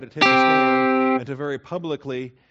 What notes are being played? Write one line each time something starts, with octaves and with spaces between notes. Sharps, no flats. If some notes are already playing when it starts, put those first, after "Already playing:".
C4 G4